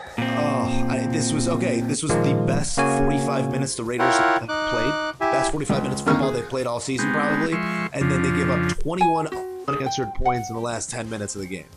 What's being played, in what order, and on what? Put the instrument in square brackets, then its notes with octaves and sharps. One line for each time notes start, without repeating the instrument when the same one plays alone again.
[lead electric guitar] A#2 C4
[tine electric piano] A#2 D#3 F3 G#3 A#3
C#3 A#3 F#4 C#5 G#5
[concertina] E4 F4 A#4 C#5 F#5 G5
D#4 D6 F#6
E4 G4 E5 G#5
[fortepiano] C#2
F2 D3 D#3 A#3 C#6 F6
G#4
[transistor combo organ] G#3 B3 C4 D#4 G4
F3 G#3 E5 C6 C#6
F2 C#3 F3 D4
[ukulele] G#5
F#4
G#4
G5
F#5